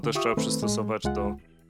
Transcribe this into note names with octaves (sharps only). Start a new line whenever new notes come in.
D3
F4 G4 E5 C#6 D#6
D#3 A3 C4 B4
A2 G#3
C#2 G#3 F4 F#5